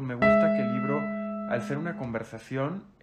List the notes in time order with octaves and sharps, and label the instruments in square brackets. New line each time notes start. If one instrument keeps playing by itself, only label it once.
[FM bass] G#3 [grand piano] E5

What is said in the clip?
Me gusta que el libro, al ser una conversación,